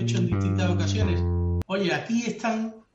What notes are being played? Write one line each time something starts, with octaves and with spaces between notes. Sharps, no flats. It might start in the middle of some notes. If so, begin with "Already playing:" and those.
Already playing: A#2
G2
F2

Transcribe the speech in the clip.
hecho en distintas ocasiones, oye, aquí están,